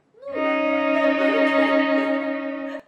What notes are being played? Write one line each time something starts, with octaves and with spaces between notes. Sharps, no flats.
C#4 D#4